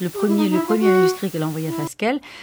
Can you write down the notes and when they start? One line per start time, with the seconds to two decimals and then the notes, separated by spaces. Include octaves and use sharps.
0.14 G#4
0.18 G4
0.28 E4
0.37 D#4
0.49 D#4
0.55 E4
0.67 F4
0.80 F#4
1.67 E4